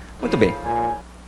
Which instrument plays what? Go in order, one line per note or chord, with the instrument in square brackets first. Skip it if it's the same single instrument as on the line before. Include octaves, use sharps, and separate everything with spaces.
[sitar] G#2 C#3 F3
[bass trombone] A#2 [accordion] G#5